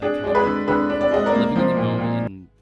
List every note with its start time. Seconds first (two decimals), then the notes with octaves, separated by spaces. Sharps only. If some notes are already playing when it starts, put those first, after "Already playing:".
0.02 D4 G#4
0.24 G#3 D5
0.35 G#4 B4
0.46 D3
0.68 D3 G#4 B4
0.90 D4
1.01 D5
1.11 G#3 D#5
1.26 A#4 D5
1.33 A#3
1.56 F3
1.77 A#2
1.99 A#2